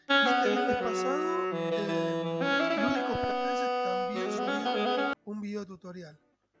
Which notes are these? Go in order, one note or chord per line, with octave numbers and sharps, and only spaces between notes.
C#4
B3
G#3
B3
B3
F#3
E3
E3
E3
E3
C#4
E4
E4
C#4
B3
F#3
G#3
B3
C#4
B3
G#3
B3
C#4